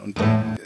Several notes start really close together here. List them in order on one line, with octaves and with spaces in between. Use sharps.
E2 A3 A2